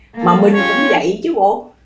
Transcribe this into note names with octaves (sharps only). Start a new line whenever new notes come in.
A#3 A4
C#4 F4 G4 C#5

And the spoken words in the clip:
Mà mình cũng vậy chứ bộ.